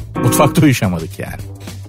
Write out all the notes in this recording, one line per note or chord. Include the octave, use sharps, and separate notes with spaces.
D#3 F#3 C4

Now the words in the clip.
Mutfakta uyuşamadık yani.